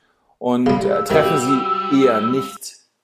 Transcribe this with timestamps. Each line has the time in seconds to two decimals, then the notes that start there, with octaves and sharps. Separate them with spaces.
0.66 C#3 G3 F5
0.91 E6
1.10 C3 D#3 G3 F#4 F5 G5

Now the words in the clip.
und äh, treffen sie eher nicht